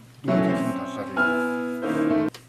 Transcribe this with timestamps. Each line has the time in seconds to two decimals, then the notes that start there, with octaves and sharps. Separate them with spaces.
0.27 E3 F#3 A3 C#4 E4
0.48 C4 C#4
1.16 B3 E4 G#5 F6
1.82 D#3 A#3 C#4 D#4 E4 C5
2.09 G#2 D#3 A3